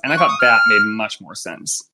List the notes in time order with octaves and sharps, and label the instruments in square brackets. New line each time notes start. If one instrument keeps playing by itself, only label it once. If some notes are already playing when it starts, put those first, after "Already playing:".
[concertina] F#6
C#6
D#6
F6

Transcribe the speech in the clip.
And I thought that made much more sense.